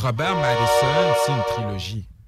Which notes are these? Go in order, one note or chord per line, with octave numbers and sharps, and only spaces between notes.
F#4 A#4 D5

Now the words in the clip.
Robert Madison, c'est une trilogie,